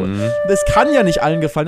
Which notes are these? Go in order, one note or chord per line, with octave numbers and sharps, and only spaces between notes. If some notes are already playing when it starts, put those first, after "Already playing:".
D5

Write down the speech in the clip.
Mhm. Das kann ja nicht allen gefallen.